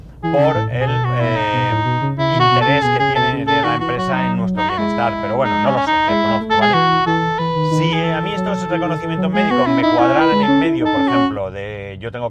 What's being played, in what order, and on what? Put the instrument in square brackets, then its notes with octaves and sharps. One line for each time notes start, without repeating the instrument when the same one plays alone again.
[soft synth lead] E3 [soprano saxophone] G#4
[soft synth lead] C#3
[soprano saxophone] A4
[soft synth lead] A2
B2
[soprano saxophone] G#4
[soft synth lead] B2 [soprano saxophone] A4
[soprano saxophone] F#4
E4
D#4
[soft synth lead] B2
A2
B2
C#3
[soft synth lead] C#3 [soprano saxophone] E4
[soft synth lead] B2
[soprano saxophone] F#4
[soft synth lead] B2
[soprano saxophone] A4
[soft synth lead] C#3
[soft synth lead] B2 [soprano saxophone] G#4
[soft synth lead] C#3 [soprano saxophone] G#4
[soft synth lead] B2 [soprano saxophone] A4
[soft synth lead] C#3
[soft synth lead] C#3 [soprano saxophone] A4
[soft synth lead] D#3 [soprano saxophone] F#4
[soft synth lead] E3 [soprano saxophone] F#4
[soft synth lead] F#3 [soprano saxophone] F#4
[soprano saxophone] D#4
D#4
F#4
[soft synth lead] G#3 [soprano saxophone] E4
[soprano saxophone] D#4
C#4
C#4
D#4
[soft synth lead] G#3 [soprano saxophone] E4
[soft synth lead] G#3
A3
[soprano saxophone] A4
[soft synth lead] G#3 [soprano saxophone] G#4
[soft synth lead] E3 [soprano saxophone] F#4
[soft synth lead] E3 [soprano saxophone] A4
[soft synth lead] E3 [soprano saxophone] B4
[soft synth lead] D#3
D#3
E3
[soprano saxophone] G#4
[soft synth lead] E3 [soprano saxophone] A4
[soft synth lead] F#3
E3
D#3
E3
F#3
[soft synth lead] G#3 [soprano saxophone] G#4
[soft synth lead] B3 [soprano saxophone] F#4
[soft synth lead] C#4 [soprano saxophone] E4
[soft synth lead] D#4 [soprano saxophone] E4
[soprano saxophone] C#4 [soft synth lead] E4
[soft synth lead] E4 [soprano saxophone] B4
[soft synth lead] G#3
[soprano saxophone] A4
[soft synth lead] C#4
E4
[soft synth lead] D#4 [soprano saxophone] A4
[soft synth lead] C#4
[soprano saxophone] F#4
[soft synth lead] C#4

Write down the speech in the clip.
por el interés que tiene la empresa en nuestro bienestar. Pero bueno, no lo sé, desconozco, ¿vale? Si a mí estos reconocimientos médicos me cuadraran en medio, por ejemplo, de yo tengo